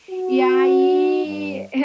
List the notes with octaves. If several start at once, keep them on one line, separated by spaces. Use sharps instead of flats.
F#4
G2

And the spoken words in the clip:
E aí,